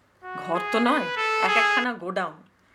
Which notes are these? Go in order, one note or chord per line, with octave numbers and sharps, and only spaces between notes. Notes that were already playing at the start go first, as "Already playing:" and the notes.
F#4
G#4
B4
A4
G#4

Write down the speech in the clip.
ঘর তো নয়, এক একখানা গোডাউন।